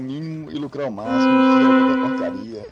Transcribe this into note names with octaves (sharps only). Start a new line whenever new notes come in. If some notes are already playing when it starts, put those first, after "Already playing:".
C4 B4